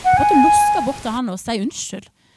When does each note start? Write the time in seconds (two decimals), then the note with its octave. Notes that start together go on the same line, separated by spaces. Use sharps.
0.04 F#5
0.17 G#5